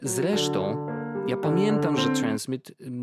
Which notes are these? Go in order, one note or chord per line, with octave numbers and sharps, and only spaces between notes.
F#3
D3
D3
A#3
G3
D3
D3
C4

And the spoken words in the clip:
Zresztą ja pamiętam, że Transmit